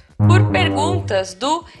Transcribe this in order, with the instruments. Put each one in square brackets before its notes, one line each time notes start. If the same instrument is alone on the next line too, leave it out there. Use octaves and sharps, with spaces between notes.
[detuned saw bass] G#2
G2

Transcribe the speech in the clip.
por perguntas do